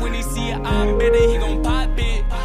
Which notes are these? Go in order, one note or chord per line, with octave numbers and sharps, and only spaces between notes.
C#3
G#3
A#4
D#4